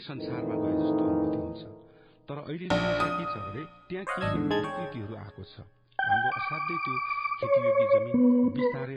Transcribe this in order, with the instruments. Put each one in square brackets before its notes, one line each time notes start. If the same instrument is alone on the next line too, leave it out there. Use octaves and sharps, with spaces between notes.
[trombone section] F2 A2 D#3 E3 D#4
[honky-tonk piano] A#1
D#6
[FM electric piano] C5 C#5 D#5 F5 F#5
G#1 D4 D#5 E6 G#6
E2 G#2 D3
G#2 G#3 A5 G#6
C#5 G5
[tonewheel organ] G5
D6
C#5
B3
B4